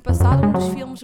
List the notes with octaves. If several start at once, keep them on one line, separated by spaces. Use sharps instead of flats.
F2
F#2
C#3
G#3
F#3